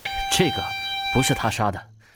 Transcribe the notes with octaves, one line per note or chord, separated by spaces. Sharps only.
G5